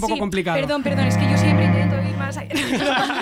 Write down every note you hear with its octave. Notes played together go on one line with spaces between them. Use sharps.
G#2 F3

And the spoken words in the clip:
poco sí. complicado. Perdón, perdón, es que yo siempre intento ir más allá.